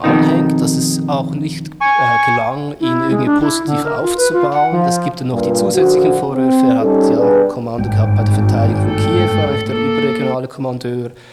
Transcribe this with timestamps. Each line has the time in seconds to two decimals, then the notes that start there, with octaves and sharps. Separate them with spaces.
0.04 F2 B2 D#3 D#4
1.81 G#5 C#6
2.80 E4
3.11 G#3
3.26 D4
3.41 E4
3.66 D3
3.84 A#4
4.02 F4
4.17 B4
4.33 F4
4.53 F#5
4.71 F3
5.32 G2 A#2
5.73 A#2 D3 F3 F#4
6.29 C4
6.80 G3 C#4 D#4 G4 A4
7.17 B2 G3 B3 D4 G#4 B4
7.78 G#1 G2 G#3 G5
8.87 A2 A4
9.69 A#3 A4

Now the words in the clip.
anhängt, dass es auch nicht äh, gelang, ihn irgendwie positiv aufzubauen. Es gibt dann noch die zusätzlichen Vorwürfe. Er hat ja Kommando gehabt bei der Verteidigung von Kiew, war eigentlich der überregionale Kommandeur,